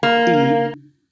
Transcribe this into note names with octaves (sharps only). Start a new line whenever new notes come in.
A#3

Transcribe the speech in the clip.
y